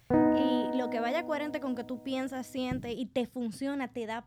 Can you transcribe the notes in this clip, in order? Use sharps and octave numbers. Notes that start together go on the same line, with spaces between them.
B3 D#4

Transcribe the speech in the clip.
Y lo que vaya coherente con que tú piensas, sientes y te funciona, te da